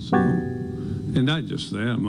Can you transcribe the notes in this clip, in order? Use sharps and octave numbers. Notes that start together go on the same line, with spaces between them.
B2 B3 F#4 G4 G#6 A6